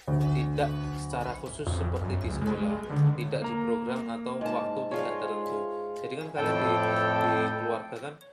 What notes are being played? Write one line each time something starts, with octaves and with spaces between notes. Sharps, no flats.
D2
F2
F#2
C#2
G#3
D3
A#3 A#5
G#2 A5
G#3 F4 C#5
F2 A2 A4 G5